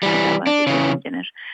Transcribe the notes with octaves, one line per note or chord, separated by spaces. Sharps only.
E3 G3
D4
C#3 E3